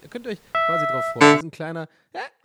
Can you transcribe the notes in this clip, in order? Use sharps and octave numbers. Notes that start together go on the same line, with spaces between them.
E5
D3 E5 C#7